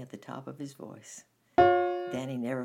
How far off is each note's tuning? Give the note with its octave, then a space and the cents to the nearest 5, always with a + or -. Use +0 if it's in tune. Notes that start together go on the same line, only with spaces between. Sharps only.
F4 +30 C#5 +0